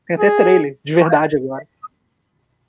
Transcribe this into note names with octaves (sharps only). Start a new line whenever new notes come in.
G#4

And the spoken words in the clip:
Tem até trailer, de verdade agora.